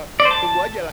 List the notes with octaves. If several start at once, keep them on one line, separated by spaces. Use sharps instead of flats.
D5
C5
A5